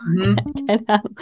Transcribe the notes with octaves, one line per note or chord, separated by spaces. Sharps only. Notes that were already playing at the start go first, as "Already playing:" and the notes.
Already playing: A#3
A#2
D4
C#4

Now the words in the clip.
Mhm. keine Ahnung.